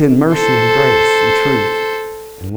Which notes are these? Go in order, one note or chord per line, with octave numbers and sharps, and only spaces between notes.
A4 C5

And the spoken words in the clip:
in mercy and grace and truth and